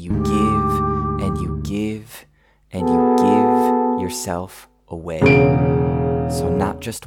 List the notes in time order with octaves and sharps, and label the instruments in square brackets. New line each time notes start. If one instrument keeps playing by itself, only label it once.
[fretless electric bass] D2 G#2 [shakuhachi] G4
[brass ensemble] B3 F#4 G#4 A4
[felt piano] E1 C#3 D7